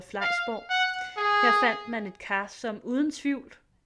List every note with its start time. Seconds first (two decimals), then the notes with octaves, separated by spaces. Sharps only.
0.21 F5
0.70 F#5
1.17 G#4